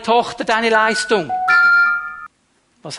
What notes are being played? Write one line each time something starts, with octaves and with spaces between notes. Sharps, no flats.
F#6
F#5
E6 F6 A6 D7
F6
D#6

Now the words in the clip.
Tochter, deine Leistung. Was